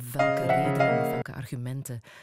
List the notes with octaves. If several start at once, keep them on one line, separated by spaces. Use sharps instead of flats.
C#3 D#5 F5
F3
E5 F#5
C#3
D#5 F5
A#3